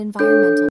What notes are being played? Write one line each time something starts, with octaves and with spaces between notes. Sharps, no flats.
D4 A4 C#5 G6